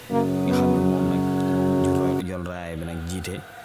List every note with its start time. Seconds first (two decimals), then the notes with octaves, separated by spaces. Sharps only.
0.10 F#2 C#3 F#3 A#3
0.44 B3